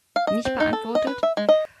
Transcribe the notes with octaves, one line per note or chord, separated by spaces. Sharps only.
F5
D#5
C4
D#4
A4
D#5
B4
E5
G#3
D#5